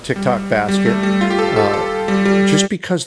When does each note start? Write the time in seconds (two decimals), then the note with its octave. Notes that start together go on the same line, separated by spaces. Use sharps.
0.16 G3
0.68 G3
0.86 A3
1.03 G3
1.21 F4
1.30 G4
1.39 A4
1.56 A4
1.74 A4
2.08 G3
2.25 G3